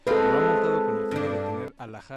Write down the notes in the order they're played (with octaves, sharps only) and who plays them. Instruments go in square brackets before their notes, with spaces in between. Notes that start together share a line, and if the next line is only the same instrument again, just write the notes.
[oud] G#3 C4 F4 [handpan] A4 B4
[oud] G2 D4